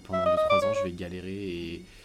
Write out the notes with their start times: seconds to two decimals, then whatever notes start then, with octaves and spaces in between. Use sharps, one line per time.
0.13 E5
0.25 D#5
0.37 D#5
0.49 D5
0.62 C#5
0.75 C#5